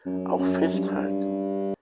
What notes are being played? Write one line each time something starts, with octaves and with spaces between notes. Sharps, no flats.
F#2
F#2
G2